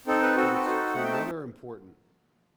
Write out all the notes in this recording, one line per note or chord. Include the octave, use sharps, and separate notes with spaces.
C4 D#4 A4
B4
C4 F#4 A4
B4
D#4 F#4 A4 C5
A3 C4 D#4 F#5
G5
A5